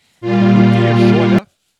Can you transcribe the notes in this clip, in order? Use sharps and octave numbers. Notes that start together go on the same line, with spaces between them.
A#2 G3 F4